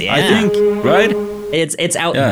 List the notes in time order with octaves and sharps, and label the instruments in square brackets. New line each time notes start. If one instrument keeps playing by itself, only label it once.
[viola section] G#3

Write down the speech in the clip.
Yeah. I think, right? It's it's out Yeah.